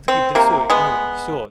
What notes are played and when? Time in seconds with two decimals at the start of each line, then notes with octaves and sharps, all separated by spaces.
0.08 C4
0.35 C3 A#3
0.70 G#3 B3